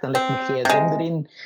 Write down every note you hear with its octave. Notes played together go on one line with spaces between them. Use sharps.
C4
C3 G#3